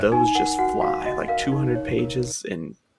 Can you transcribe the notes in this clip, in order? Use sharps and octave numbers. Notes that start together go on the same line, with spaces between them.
D#4 G#5
A#4 F#5
F#4 F#5
F#4 F5
F#4 D#5
A#4 F5
D#4
C#5
A#4